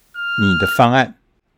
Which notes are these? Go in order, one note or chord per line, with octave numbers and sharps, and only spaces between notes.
F6